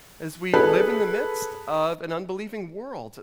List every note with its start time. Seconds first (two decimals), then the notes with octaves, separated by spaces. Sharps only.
0.54 G#4 A4 B4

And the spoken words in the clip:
as we live in the midst of an unbelieving world.